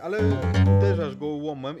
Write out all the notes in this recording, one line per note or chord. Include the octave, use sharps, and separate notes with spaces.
F#2
C3
F2
F#2
G2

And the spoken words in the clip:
ale uderzasz go łomem